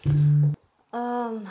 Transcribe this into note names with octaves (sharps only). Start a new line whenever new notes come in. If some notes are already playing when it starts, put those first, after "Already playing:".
D3